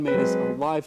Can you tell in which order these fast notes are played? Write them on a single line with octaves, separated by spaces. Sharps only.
B4 C4 F#3 G#3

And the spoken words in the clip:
made us alive